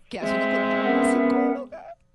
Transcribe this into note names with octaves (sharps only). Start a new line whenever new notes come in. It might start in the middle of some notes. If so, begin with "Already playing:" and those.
G#3 C4 E5
B3 C#4 A#4 F#5